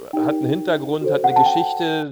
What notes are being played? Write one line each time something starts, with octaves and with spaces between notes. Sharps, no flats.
D#4 G4 A#4 G5
F#4 A4 C5
F#5
A5
G5